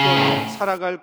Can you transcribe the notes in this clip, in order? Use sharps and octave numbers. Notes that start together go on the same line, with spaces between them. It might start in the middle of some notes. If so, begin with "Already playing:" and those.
Already playing: C#3
A2